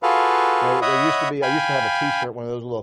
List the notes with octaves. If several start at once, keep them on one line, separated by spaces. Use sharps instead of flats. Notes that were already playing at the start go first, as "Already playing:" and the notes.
F4 F#4 G#4 A4 B4 F5
C#5 D#5 E5 F#5 B5 D#6
F5 G5 G#5 B5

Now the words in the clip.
There, there used to be, I used to have a t-shirt, one of those little